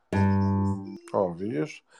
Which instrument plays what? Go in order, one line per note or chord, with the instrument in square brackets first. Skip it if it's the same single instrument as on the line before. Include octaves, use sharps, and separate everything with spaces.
[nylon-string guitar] G2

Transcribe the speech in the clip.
O, widzisz?